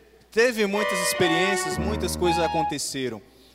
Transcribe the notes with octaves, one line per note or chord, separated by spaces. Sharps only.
B4 D5 D#5 C6
F#4 F#5 A5
D#2
G#5 A#5